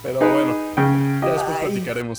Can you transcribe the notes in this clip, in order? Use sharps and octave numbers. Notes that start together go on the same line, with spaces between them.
D#4 G#4 B4
C#3 G5
G4 D#5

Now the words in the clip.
Pero bueno, ya después Ay, platicaremos.